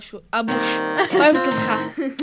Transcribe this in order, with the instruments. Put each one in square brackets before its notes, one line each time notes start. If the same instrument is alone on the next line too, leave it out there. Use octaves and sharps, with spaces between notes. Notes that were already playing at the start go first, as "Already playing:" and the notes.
[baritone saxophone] D#3 [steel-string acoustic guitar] G3 A#3 C4
[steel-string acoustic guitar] D#3 F#3 F5
[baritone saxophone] C4 [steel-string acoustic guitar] F4
[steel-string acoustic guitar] A2 D#3 D#4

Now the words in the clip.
שו... אבוש, אוהבת אותך.